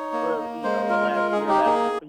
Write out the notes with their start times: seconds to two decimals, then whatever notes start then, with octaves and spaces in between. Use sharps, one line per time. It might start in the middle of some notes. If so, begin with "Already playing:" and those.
Already playing: D#4 C#5
0.13 A#3
0.39 A#3
0.64 G#3 C5
0.89 F4 A#4
1.15 G#3 A#4
1.32 G#4
1.40 D#4
1.48 G4
1.66 A#3 G#4